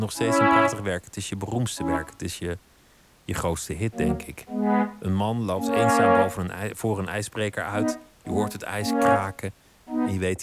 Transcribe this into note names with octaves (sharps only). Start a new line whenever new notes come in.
C#4 E4
C#4 E4
F#3 A#3
G#3 B3
A#3 C#4
B3 D#4
G#3 B3
A#3 C#4
B3 D#4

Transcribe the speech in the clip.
nog steeds een prachtig werk. Het is je beroemdste werk. Het is je, je grootste hit, denk ik. Een man loopt eenzaam boven een, voor een ijsbreker uit. Je hoort het ijs kraken. En je weet,